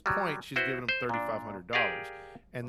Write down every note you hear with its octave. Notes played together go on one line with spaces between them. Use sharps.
F#3 G3
E4 F#4 B4 C5
C5
A#2 D4
G4 G#4 A#4 D5 F5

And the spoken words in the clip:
point, she's given them thirty five hundred dollars, and